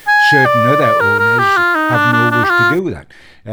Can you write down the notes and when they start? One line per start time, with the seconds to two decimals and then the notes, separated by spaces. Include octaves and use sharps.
0.08 G#5
0.46 D5
0.82 D5
1.01 A#4
1.19 A#4
1.39 G4
1.57 F4
1.75 D#4
1.94 D4
2.13 D4
2.31 D4
2.44 G4
2.50 F4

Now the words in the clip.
Certain other owners have no wish to do that.